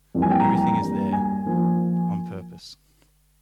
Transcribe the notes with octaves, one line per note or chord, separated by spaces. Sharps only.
F2 E3 G3 A#3
G#5
G5
A#5
G2 G3 A#3
G#5
F3 A#3